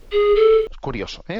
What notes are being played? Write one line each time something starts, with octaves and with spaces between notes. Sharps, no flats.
G#4
A4